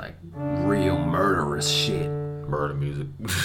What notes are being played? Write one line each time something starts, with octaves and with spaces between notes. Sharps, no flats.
C#3 D4
D3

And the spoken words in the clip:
like real murderous shit. Murder music.